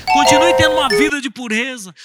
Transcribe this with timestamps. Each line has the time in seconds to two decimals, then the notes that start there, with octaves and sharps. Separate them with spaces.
0.08 F#5 A5
0.25 C5 E5 A#5 C7
0.90 G#4 A6 C#7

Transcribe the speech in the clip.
Continue tendo uma vida de pureza.